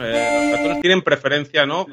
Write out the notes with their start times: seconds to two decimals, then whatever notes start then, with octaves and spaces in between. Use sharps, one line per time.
0.11 D4 F5